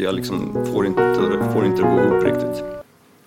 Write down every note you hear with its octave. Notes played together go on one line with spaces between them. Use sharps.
B2
G#3
B2 G#4 B4
F#3
B2 F#4 A#4
G#3
A#2
F#3
B2 F4 G#4
G#4 B4
F#3
F#4 A#4
B2 D4
F#3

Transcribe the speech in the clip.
Jag liksom får, inte, får inte det att gå ihop riktigt.